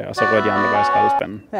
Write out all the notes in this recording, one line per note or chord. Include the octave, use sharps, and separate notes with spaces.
F#4 D5
B3 E5
F#4 D5
C#4 C#5
C#4 D5